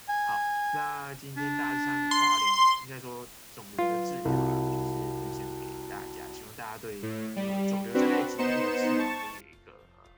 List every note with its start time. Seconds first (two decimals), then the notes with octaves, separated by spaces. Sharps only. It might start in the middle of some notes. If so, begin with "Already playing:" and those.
0.09 G#5
1.37 D4
2.11 C6
3.79 F#3 F4 B4
4.25 C2 F#4 G5 A5
7.02 A2
7.36 G3
7.94 C4 D4 F#4 B4
8.38 B3 D#4 C5 C#7 E7
8.98 A5 C#6